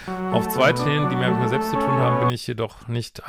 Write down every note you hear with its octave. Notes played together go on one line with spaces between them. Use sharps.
F#3
A3
B2
D4
F#3
A3
A3
C#4
B2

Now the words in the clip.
Auf zwei Themen, die mehr mit mir selbst zu tun haben, bin ich jedoch nicht